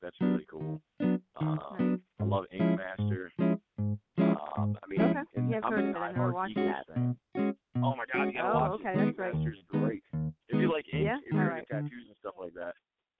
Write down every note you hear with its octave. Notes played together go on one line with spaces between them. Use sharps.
F#3 B3 D4
D#3
F#3 B3 D4
D#3
F#3 B3 D4
G#2
F3 G#3 C#4 E4
G#2
F3 G#3 C#4 E4
G#2
F3 G#3 C#4 E4
G#2
F3 G#3 C#4 E4
B2
G#3 C#4 F#4
B2
G#3 C#4 F#4
B2
G#3 C#4 F#4
B2
G#3 C#4 F#4
D#2
D#3 G#3 B3
D#2
D#3 G#3 B3
D#2
D#3 G#3 B3
D#2
D#3 G#3 B3
D3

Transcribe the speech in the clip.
That's really cool. Uh, nice. I love Ink Master. Um, I mean, Okay. and Yeah, I've I'm heard a of it. I never diehard watched Eagles that. fan. Oh my God, you gotta Oh, watch okay, it. that's Ink great. Master's great. If you like ink, Yeah? if you're right. into tattoos and stuff like that.